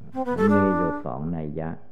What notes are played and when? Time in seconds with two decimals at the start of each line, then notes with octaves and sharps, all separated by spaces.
0.13 C4
0.25 B3
0.37 A4
0.49 D4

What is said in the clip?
มันมีอยู่สองนัยยะ